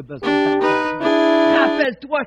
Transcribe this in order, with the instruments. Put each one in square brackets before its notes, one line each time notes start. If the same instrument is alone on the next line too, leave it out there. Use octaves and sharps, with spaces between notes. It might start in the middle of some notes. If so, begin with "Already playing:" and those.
[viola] D4 [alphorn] G4
[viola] D#4 B4
[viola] D4 G#4 [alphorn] E4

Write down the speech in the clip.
a besoin d'engagement. Rappelle-toi